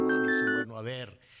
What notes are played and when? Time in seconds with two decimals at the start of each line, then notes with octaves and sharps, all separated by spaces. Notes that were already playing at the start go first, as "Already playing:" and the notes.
Already playing: C4 D#4 F#4 A4
0.09 G6
0.28 A6
0.47 F#6